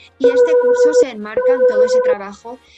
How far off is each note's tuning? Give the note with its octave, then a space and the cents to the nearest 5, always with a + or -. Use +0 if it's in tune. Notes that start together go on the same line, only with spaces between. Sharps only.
B4 -10
B4 +35